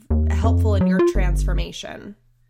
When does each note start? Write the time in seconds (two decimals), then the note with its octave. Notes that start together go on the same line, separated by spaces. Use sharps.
0.10 D#2
0.44 F2
0.81 F#3
0.99 F4
1.15 G1